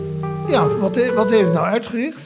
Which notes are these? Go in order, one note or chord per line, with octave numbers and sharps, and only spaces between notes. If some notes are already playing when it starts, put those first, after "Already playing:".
Already playing: F#2 D#3 F#3 G4
G4
G#4
G#4
A#2 F#3 A4
B4
C#5